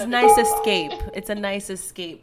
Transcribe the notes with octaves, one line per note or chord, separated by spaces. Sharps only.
A4 B4 G#5